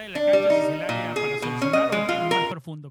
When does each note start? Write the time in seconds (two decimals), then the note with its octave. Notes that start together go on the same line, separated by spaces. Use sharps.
0.15 D4
0.33 G3
0.50 D#4
0.89 A#2
1.16 G#4
1.42 B2
1.62 C#4
1.73 D#5
1.92 G#3
2.09 F4
2.31 A#4